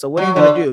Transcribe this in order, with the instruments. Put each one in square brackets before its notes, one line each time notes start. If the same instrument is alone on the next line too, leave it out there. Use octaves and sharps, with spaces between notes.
[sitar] F#3
D3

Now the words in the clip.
So what are you going to do?